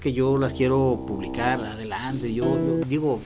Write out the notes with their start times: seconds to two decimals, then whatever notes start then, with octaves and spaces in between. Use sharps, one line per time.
0.25 C2
2.09 G1
2.42 A#1 E3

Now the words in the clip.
que yo las quiero publicar, adelante, yo, yo digo,